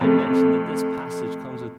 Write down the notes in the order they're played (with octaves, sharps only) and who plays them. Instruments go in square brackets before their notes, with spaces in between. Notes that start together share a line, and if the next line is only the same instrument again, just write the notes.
[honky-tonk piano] F2 A3